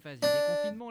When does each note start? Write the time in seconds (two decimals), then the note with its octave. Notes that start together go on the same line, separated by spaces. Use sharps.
0.23 D4